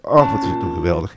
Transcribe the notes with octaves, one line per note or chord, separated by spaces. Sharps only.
C#4 A5
A#2
F3